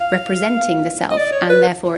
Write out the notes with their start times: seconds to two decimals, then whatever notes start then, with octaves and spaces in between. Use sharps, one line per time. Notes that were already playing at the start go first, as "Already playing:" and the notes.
Already playing: F5
1.10 D#5
1.17 D5
1.32 C#5
1.49 B4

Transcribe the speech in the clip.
representing the self, and therefore